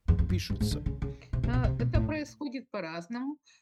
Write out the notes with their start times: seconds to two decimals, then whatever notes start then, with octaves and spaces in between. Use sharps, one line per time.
0.08 E2
0.19 E2
0.29 F#2
0.50 G2
0.61 G#2
0.71 D3
0.86 C#3
1.02 C#3
1.33 C3
1.43 C3
1.53 B2
1.64 C3
1.79 B2
1.95 A2